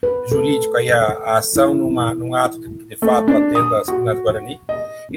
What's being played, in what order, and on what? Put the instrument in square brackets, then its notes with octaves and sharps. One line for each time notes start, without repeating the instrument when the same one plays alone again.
[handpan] B4
A4
E4
[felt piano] A3
D4
D#6
F#4
D#5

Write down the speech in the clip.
jurídico aí a, a, ação numa, num ato que de, fato atenda às comunidades Guarani e